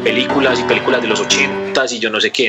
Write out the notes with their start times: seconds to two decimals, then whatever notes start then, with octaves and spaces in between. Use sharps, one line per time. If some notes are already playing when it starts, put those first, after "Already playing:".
Already playing: G2 B2
0.09 D4
0.29 E2
0.49 B2
0.70 G1
0.90 G1
1.10 G1
1.30 G2
1.51 G3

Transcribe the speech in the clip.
películas y películas de los ochentas y yo no sé qué.